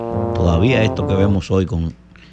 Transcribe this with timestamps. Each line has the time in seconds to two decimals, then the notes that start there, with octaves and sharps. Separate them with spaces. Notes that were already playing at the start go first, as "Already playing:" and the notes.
Already playing: A#2
0.09 F2 G#2
0.39 G2
0.67 F2 C3
0.96 D3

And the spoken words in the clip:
todavía esto que vemos hoy con,